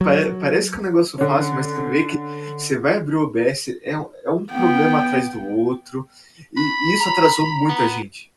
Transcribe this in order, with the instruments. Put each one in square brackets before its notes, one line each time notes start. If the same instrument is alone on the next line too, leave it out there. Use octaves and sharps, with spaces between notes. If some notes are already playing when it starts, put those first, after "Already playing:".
[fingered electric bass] F#3
[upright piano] D3 C#4
[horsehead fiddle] B3 G5
[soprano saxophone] B5
[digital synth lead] A#5
[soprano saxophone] B3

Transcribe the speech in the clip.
Parece que é um negócio fácil, mas você vê que você vai abrir o OBS, é, é um problema atrás do outro, e, e isso atrasou muita gente.